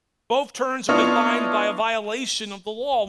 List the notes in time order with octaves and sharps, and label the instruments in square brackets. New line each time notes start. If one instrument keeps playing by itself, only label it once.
[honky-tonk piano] B3 D4 E4 F4 C#5 D#5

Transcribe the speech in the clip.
Both terms are defined by a violation of the law.